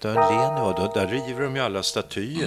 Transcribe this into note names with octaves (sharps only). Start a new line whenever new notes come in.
A#4 E5 G5 A#5 D#6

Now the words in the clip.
du vem Lenin var? Då- Där river de ju alla statyer